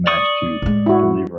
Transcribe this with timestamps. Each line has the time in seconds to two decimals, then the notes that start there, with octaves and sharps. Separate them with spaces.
0.07 D5 C#6 D#6
0.62 A2 G#3
0.86 E4 F#4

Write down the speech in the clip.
managed to deliver